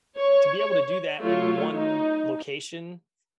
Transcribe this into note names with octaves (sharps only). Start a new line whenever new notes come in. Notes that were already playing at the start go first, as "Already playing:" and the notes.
C#5
F#3 A3 F4 C#5
D#4